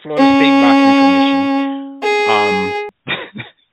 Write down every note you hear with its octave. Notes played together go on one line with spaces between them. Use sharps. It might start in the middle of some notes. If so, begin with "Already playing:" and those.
C#4
G#4